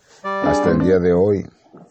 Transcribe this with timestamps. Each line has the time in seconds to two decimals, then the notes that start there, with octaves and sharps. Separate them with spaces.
0.24 G3 D5
0.43 D4 G#4
0.63 G#2 E3 C4
0.80 D4